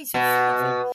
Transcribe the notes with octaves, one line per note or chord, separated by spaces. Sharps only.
B2